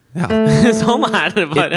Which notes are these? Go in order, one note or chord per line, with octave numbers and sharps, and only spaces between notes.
A3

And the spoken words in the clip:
Ja. sånn er det bare.